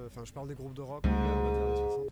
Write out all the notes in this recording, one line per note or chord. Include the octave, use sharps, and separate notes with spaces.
C#2 G#2 G3 A3